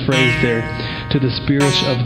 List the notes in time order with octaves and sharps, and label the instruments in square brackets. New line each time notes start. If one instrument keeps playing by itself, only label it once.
[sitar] D#3
F#3